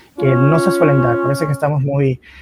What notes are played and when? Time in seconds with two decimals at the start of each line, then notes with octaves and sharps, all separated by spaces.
0.18 C#4 F4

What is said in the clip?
que no se suelen dar. Parece que estamos muy,